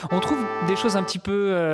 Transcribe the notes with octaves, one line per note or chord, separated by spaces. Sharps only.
A2 G4 A4 A5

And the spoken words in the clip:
On trouve des choses un petit peu